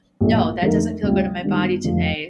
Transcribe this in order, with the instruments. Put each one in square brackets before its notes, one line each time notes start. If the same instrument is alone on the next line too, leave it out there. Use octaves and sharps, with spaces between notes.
[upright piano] A#1 A2 A3 D4
F2 D3 A3 D#4 A#4
D2 C3 G3 D4 F4
G1 G2 D#3 G3 D4
F1 F2 D3 F3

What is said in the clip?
no, that doesn't feel good in my body today.